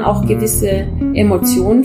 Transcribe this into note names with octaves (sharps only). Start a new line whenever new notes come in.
C2
A#2
D#1
D#2
E1
C#4
F#2
B3
F1